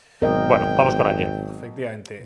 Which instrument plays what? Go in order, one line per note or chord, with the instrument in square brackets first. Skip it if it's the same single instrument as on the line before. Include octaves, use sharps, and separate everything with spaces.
[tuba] G#1 [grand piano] B2 F#3 [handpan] A#4 D#5 [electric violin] G5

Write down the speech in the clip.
Bueno, vamos con Allen. Efectivamente.